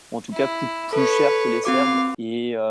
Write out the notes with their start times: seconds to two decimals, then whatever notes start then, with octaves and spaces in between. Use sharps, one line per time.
0.33 E4
0.93 A4 B4 C#5
1.65 C4 F#4 F5 D6